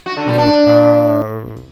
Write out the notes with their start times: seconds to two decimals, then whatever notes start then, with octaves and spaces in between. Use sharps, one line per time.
0.06 F#4
0.17 D3
0.27 G3
0.38 D4